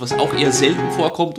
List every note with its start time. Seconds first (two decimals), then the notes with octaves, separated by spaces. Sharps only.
0.11 C#2 G#4
0.33 C3 F#4
0.45 G4
0.55 F3 F#4
0.78 C3 G#4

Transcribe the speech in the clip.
was auch eher selten vorkommt